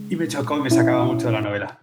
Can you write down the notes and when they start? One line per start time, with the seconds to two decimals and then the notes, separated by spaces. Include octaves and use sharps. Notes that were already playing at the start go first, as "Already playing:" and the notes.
Already playing: C#3 G#3
0.71 C#4 E4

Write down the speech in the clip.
y me chocó y me sacaba mucho de la novela.